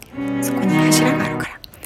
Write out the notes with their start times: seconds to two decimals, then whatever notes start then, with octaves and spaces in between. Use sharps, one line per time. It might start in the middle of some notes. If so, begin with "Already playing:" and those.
0.12 B2 G3 B3 C#4
0.68 D#3 D#4